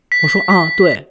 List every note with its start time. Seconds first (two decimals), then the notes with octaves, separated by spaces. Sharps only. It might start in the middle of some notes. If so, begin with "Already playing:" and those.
0.12 B6
0.50 B6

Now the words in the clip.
我说啊，对。